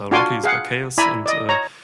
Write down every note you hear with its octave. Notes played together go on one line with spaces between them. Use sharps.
D4 F4 F#4 G#5 C6 D6
G#4 F5 F#5
E4 D5 G#5 A#5 B5
D5 D#5
C#5 A#5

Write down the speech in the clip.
Also Rocky ist bei Chaos und äh,